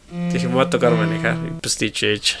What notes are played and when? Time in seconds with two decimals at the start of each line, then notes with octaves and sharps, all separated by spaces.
0.11 F3
0.82 E3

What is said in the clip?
Dije, me voy a tocar manejar. Y pues dicho hecho.